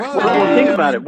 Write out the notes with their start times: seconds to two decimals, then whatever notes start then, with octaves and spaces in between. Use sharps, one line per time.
0.21 F#4
0.27 A#3
0.33 D4
0.40 G3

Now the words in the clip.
Well, Well, well think I about mean- it.